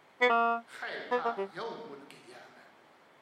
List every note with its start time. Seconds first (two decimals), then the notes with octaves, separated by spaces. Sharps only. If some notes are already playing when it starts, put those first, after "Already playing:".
0.21 B3
0.29 A#3
1.11 B3
1.25 A#3
1.38 G3